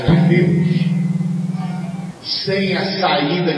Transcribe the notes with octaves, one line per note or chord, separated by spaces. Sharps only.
D3 E3 F#3